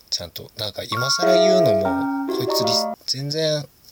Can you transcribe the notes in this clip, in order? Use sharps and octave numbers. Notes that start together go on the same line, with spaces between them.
C#6 F6
E4 G#4 E5 F5
C#4 G5 A#5 F6
E4 F#4 G4
D5 D#5 A#5 C#6
A3 F5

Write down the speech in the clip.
ちゃんと。なんか今更言うのもこいつリス、全然